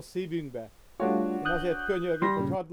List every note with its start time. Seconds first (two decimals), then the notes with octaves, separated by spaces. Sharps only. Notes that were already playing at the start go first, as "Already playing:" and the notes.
1.00 G3 A3 D4 F4 F#4 C#5
1.45 D#6 F#6 G6
2.22 G3 C6 A#6
2.38 G2 A#2 C#3